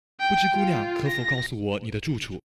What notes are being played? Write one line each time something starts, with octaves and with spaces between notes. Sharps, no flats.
G5
F4
A#6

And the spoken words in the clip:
不知姑娘可否告诉我你的住处？